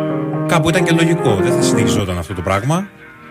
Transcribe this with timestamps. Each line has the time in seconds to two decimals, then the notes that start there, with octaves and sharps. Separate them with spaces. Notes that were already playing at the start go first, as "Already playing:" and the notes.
Already playing: D#3 G3 D#4 G4
0.10 C#3 C#4
0.33 D#3 D#4
0.73 G4
0.79 F3 F4
1.18 G#4
1.26 G3 G4
1.38 F3 F4
1.50 D#3 D#4
1.61 C3 C4
1.73 A#2 A#3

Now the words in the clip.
κάπου ήταν και λογικό. Δεν θα συνεχιζόταν αυτό το πράγμα.